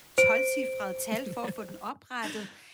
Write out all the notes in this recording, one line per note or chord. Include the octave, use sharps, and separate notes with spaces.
C5 D7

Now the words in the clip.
12-cifret tal for at få den oprettet.